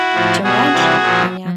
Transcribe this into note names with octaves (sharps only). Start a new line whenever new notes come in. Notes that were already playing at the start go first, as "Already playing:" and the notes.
Already playing: E4 F#4
A2 F3
B2 G3 F#4 G#4
C3 E3 G3
A#2 F3